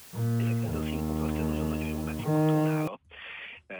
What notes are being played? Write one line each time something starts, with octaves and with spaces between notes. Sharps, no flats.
A#2
D#2
D#3